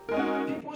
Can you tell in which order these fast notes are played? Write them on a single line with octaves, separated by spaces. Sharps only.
A#4 G#3 D#4 C#4 F#4